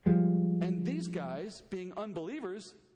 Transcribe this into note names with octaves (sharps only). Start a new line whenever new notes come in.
F3 G3 G#3